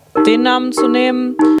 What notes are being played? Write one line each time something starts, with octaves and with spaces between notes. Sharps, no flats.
D#4 G4 A#4
D#4 G4 A#4
D#4 G4 A#4